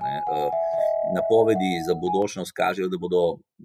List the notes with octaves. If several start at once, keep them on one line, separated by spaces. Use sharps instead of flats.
G#5
F#5
E5
E5
D#5
E5
F#5
G#5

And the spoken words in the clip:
Ne. Eh, napovedi za budučnost kažejo, da bodo